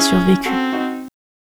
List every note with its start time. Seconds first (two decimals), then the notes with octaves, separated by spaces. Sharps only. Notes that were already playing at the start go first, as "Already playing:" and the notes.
Already playing: C#4 E4 G#4
0.45 C4 F#4 A4
0.72 D#4 F#4